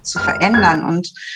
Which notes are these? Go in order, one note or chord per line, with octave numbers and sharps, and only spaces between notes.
F6
G#6